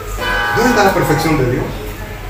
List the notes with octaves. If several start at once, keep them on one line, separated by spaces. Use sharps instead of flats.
A#2 B4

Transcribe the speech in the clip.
¿dónde está la perfección de Dios?